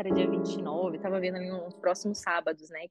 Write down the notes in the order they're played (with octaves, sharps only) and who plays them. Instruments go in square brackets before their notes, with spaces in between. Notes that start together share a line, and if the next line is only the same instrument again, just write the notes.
[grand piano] F3 G3 G#3 C#4 E4 A4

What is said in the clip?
era dia 29, estava vendo ali uns próximos sábados, né?